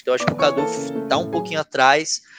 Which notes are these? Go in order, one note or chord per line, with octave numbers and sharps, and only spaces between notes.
B3 D5 D6
E3 C#5 C#6
A#3 A4 A5
C#3
A3
A2
F#3 G#4 G#5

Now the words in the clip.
Então acho que o Cadu está um pouquinho atrás,